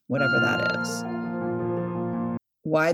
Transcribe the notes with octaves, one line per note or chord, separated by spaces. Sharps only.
A#2 F6
F4
F3
A#3
A#3
F4
F3
A#2
F3
F3
A#2
A#2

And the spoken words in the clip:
Whatever that is. Why